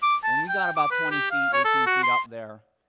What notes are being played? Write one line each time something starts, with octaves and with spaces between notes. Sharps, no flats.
D6
A5
G5
D6
B4
G4
F5
C#5
A4
F#4
C6